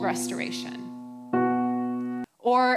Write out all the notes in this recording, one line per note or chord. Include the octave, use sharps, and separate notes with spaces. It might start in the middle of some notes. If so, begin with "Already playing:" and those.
Already playing: B2 F4
B2 F#4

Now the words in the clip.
restoration? Or